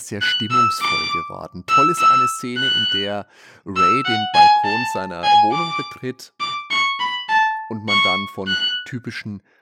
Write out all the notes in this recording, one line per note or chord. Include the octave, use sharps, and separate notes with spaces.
F#6
E6
D6
E6
E6
F#6
E6
F#5
G#5
A5
G#5
D6
D6
C#6
B5
A5
C#6
F#6